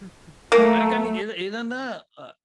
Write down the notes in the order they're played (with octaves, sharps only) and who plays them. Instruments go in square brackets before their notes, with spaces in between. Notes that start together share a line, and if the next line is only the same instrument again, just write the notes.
[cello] F#3 A3 [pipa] A#3